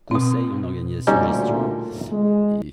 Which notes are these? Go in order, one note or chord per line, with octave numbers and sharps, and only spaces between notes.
B2 C4
D2 A#2 G3 C#4 D#4
G#3